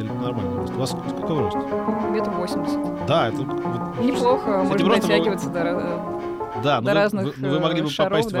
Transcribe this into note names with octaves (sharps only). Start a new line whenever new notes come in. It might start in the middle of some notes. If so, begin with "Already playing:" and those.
Already playing: C#4
B2
C#3
B3
F#3
F#3
F3
C#4
G#3
G#4
C#4
G#3
A3
F4
G#3
G#3
D4
D4
F3
F3
F4
D3
F4
F3
F3
B3
F#3
G#4
C#4
C#4
C#4
A3
B3
F3
C#3
D4
G#3
G#3
F4
F4
A4
F#4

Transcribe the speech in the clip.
Или это нормальный рост? У вас какой рост? Метр восемьдесят. Да, это вот... Неплохо, можно ростом вы- дотягиваться до, ра- Да, но вы, разных, вы- вы могли э, бы шаров, попасть, да.